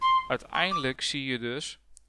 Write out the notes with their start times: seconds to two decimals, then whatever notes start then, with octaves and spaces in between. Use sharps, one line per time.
0.01 C6
0.54 C#6
0.71 D6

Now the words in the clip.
uiteindelijk zie je dus